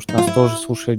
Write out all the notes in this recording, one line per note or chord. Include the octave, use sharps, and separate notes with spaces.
D#4
F4
E4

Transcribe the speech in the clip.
что нас тоже слушают